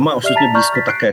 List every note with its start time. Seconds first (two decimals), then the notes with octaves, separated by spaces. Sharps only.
0.23 G4 D5 E5 F6 C7 F7
0.36 A5 A#5 A6 B6
0.54 D5 A#5 C#6 F6 G6
0.73 F6 A6 B6
0.88 F#6 C7 D7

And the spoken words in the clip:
má osobně blízko také